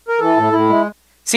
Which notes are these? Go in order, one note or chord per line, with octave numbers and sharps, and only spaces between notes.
A#4
E3 A4
A2
A2 E4
G#3